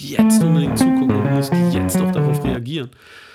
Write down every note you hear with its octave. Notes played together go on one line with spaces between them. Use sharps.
A3
E3
D1
C4
G#2
C#3
F3
F#2
F#3
D3
B1